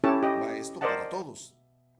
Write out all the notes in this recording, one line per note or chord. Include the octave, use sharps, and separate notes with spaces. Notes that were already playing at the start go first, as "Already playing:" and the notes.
C#4 E4 G4 A4 C#5 A5
G4 D#5
A#4 C5 D5 D#5 F#5 A5